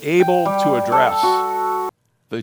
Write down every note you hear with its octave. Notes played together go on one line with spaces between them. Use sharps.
G5
G3
A4
F#4